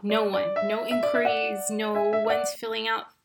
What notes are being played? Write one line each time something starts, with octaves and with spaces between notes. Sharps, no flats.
D5
D5
E5
E5
D5
E5
D5 F#5
E5 G#5
E5
E5
D5 F#5